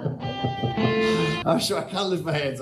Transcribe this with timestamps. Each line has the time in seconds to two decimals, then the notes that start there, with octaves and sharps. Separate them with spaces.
0.21 G4
0.77 A3 F4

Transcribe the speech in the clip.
I'm sure I can't lift my hands.